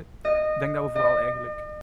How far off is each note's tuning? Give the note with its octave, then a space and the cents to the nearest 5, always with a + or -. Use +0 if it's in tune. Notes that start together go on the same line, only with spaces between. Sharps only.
D#5 -20
D#5 -45